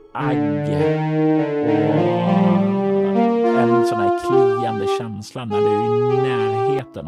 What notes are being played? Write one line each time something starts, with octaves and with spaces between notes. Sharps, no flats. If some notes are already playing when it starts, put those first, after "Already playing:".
D3
D#3
D3
D#3
F3
G3
A#3
F4
G4
G#4
G4
G4